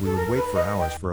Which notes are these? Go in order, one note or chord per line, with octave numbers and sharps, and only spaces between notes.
A4
A#4
B4
D#5
G5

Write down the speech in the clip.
we would wait for hours for